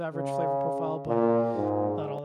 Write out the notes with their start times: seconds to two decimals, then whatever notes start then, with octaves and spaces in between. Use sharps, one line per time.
0.13 C#3
1.07 A#2
1.54 G#2